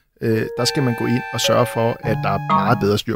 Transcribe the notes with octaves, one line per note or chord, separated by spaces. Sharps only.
A#4 G#6
G5 A5
C#5
D3 G#5
G3 A#5 C#6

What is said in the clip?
øh, der skal man gå ind og sørge for, at der er meget bedre styr,